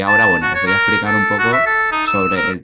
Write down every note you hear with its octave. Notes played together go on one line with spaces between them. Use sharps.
A5
F#4
C#5
A#4
A4
F#4
E5
A4
D#4
E6
A#4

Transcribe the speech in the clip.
ahora, bueno, os voy a explicar un poco sobre el